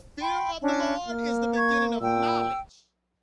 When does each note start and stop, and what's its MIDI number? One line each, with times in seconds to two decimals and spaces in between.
0.21 0.50 79
0.21 0.50 83
0.21 0.50 84
0.60 0.94 61
0.60 0.94 62
1.08 1.99 58
1.08 1.49 89
1.56 1.83 85
1.56 1.83 92
2.01 2.47 46
2.01 2.57 79
2.01 2.57 88